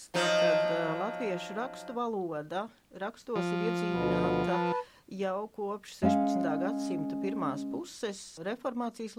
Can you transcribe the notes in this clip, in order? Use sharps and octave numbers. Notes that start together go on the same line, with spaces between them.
F3 F#3 D#4
F3
D2 B2 B3
B4 A5
G#3 C#4 F5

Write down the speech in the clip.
tātad uh, latviešu rakstu valoda rakstos ir iedzīvināta jau kopš 16. gadsimta pirmās puses reformācijas